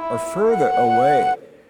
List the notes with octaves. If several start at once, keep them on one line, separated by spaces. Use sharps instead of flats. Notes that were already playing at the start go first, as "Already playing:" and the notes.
Already playing: E4
F#5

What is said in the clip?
are further away